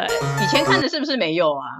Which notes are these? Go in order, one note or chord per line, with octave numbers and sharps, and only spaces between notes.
A#4
C#3
A5
C#5
C3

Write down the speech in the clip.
哎，以前看的是不是没有啊？